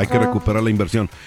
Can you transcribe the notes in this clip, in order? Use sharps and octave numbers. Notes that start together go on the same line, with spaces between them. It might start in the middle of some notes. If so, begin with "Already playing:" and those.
B3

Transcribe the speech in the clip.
hay que recuperar la inversión.